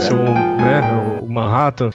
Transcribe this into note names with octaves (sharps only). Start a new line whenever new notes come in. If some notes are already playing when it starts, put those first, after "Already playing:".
Already playing: A#2 F3 F#5
G#3
G#5
F3 G5
G#3 G#5
A#2 G5